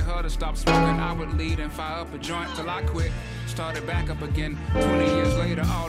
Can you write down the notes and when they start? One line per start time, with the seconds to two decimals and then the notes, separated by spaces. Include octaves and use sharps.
0.67 E3 C#4 G#4 G#5 C#6 C#7
4.75 G#2 D3 C4
5.28 A#1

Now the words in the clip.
her to stop smoking. I would lead and fire up a joint till I quit. Started back up again. 20 years later, all